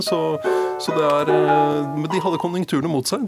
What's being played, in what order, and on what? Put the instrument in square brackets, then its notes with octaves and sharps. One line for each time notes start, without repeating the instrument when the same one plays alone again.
[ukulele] D#5
F#4 A4 C5 D5
B4 D#5
F#4 G#4 D5 D#5
E4 A#4 D5 G#5
A4 A#5 B5